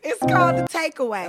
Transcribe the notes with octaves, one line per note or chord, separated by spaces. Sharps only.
C2 A#2 F3 C4 D#5 G5
C5 F5